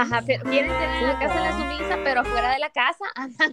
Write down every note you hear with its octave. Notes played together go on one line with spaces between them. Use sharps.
A#2
F2 A3 C4 C5
B1 A#3 C4
B1 F4 F5
D#2 G3
G1 G#4